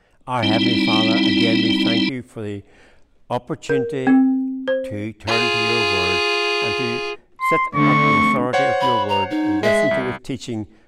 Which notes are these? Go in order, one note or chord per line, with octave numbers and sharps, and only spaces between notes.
G3 C4 D#4 E4
A#4
C4
C5
F4 G#4
C6
D3 A3 C4 C#6
C5 C#5 F#5
B5
A#5
D#4
G#3 E5
C2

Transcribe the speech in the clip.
Our Heavenly Father, again we thank you for the opportunity to turn to your word and to sit at the authority of your word and listen to its teaching